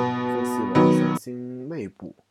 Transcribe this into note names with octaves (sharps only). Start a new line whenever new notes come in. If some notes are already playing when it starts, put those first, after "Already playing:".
Already playing: B2 B3
D#3 F#3 B3